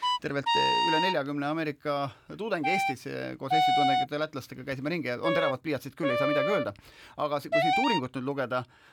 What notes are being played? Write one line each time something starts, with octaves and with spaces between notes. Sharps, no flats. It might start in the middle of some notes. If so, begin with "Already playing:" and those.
B5
A#5
G5
F#5
C#5
C#5
D5
E5
F#5
G5
A#5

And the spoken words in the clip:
tervelt üle neljakümne Ameerika tudengi Eestis, koos Eesti tudengite ja lätlastega käisime ringi ja on teravad pliiatsid küll, ei saa midagi öelda. aga kui siit uuringut nüüd lugeda,